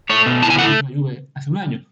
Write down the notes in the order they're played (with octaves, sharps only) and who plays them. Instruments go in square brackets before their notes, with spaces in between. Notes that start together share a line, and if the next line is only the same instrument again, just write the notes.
[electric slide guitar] A3 C#5
B2
E4 A5
G#5
A3 F#5